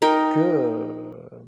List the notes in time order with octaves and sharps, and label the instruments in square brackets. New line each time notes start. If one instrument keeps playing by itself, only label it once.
[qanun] D#4 A#4 G5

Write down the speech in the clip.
que euh,